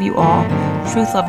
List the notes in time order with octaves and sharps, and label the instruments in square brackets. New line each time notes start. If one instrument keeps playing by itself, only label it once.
[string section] G2 A#2 F#3 [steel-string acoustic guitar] D#3 F4 [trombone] A3
[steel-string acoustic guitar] D3 C4 G4 [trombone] D#3 [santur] D4 A4
[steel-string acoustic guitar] A#2 [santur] A#3 F5 G5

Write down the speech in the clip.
you all. Truth, love,